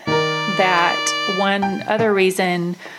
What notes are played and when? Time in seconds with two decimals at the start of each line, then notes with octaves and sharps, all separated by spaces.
0.07 D#3 A#4 D5
1.62 G5